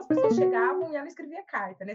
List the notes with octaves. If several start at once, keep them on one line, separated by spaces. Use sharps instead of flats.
D#4
C5
A4
A#3
F#4